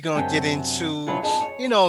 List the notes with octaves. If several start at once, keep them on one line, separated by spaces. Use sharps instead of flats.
F#2 C3 C#4 D4 G5
C3 E3 F#3 D4 F4 B4
F2 D4 D#4 G#4 B4 A5
C#5